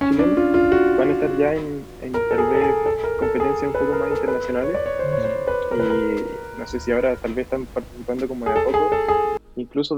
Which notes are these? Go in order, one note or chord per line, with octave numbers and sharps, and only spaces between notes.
C#4
D4
F4
F4
F#4
A#4
A4
G#4
A4
G#4
A4
A#4
A4
G#4
B4
A#4
A4
B4
C#5
D5
C#5
C5
C#5
C5
B4
A#4
B4
A#4
G#4
A4
G#4
A4
G#4